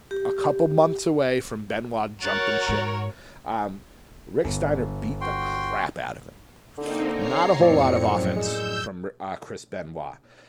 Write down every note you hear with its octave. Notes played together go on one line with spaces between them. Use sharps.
G4
F#4 A#4 C#5 F#6 A6
G#2
G1
F#4 G5 C6
D3 A#3 C4 D#4
C#5 A#5 C7
F2 A2 C4 D5 C#7
F#2
G#3 E6 G6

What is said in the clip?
a couple months away from Benoit jumping ship. Um, Rick Steiner beat the crap out of him. Not a whole lot of offense from uh, Chris Benoit.